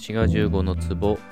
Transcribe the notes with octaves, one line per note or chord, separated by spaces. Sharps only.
E2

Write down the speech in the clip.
滋賀15の壺。